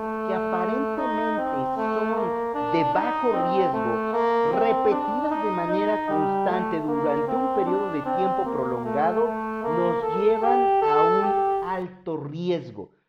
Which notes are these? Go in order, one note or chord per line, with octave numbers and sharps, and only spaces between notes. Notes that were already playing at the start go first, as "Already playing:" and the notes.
Already playing: A3
D#4
C4
A3
A#3
D4
D#4
C4
A3
A#3
C4
D4
D#4
D#4
G3
A3
A#3
C4
D4
C4
A#3
A3
A3
A#3
A4
G4
A4
G4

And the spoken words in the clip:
que aparentemente son de bajo riesgo, repetidas de manera constante durante un periodo de tiempo prolongado, nos llevan a un alto riesgo,